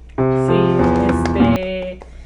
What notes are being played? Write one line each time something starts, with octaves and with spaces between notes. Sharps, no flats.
C3
F3
E2
E2
A#2